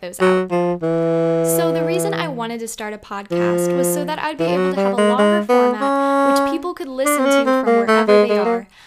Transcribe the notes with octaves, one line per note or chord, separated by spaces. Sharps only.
F#3
F3
E3
F3
E3
F3
F#3
G3
G#3
G#3
B3
C#4
D4
C4
C#4
C4
A#3
A3
G#3
G#3
A#3